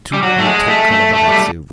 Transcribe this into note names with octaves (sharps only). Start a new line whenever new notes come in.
G3
F#3
A3
G#3
A3
A3
A3
G3